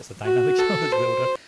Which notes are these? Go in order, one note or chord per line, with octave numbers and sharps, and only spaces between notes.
F#4
A4
C5